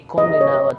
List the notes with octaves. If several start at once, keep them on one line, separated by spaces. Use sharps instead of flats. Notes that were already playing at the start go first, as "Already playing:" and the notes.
D#5
C#5